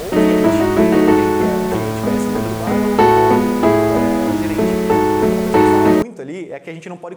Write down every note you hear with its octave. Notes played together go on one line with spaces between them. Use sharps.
F#3 A3 D#4
G#2 E4
D#4 F#4
F#3 A3 E4
D#4 F#4
G#2 F#4 A4
F#3 A3
A2
G#3 B3
A2
G#3 B3
A2 F#4 A4
G#3 B3
A2 E4 G#4
G#3 B3
G#2
F#3 A3
G#2 F#4 A4
F#3 A3
G#2 F#4 A4
F#3 A3 D#4